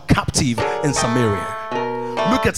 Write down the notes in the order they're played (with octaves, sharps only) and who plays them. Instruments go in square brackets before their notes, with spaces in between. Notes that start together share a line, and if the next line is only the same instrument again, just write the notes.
[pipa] D3 F#3 D4 [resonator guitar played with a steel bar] G#4 A#4
[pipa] A3 D#5 G5
[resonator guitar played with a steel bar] B2 A#4
[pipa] G3 A3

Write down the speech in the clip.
captive in Samaria. Look at